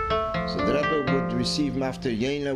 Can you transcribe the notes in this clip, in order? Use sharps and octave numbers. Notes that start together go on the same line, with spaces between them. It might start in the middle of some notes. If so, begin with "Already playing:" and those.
Already playing: A4
A3
F3
D4
G4
F3